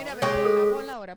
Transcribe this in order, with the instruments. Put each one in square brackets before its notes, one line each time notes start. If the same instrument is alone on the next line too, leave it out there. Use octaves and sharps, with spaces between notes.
[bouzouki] G#3 G4 [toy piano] C#5 C#6
[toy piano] A4